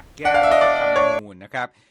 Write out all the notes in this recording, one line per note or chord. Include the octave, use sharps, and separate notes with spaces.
D4 F#5
F5
E5
D#5
D5
C#5